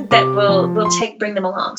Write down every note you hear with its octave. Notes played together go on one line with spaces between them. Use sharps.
C3 D6
F3
C6